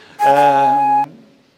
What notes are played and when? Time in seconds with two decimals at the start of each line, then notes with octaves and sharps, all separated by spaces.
0.20 G#5
0.35 G#5